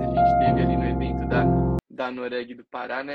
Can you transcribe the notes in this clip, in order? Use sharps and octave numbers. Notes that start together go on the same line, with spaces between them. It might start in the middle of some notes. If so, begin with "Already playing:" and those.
Already playing: C2 A#2 F3 D#5 F5
F5
C2 A#2 F3
C2 C3 F3